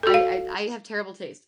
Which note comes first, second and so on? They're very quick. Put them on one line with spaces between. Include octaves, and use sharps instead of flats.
A4 F#4 D5 F5